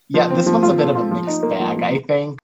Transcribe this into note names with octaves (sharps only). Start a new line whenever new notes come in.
F3
C4
F3
F4
A4
F4
F3
D#4
A#3
F3
F3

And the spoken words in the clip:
Yeah, this one's a bit of a mixed bag, I think.